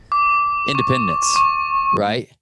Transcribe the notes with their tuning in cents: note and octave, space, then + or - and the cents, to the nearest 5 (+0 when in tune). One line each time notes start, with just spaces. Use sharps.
D6 -15
C#6 -20
C#6 -30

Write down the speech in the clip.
independence, mm-hmm. right?